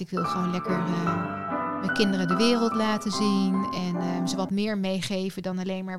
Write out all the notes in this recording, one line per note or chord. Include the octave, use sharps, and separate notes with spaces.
E6
D2 D6
D3 F#3 A3
G2 E6
E3 B3 D4
C3 F#6
G3 B3 E4 E6
E2 D6
C3 G3 C6
D2 C6
C3 E3 G3 D4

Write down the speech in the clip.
Ik wil gewoon lekker eh, mijn kinderen de wereld laten zien en ehm, ze wat meer meegeven dan alleen maar